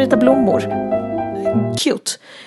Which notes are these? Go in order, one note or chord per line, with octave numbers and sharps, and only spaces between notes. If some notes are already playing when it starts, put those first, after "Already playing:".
Already playing: G#1
E3 D#5
E5
G3 G5
G#2 E5
G#1 G5
A#3 E5
E4
G5
G3
E5
A#2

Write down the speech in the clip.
rita blommor. Cute.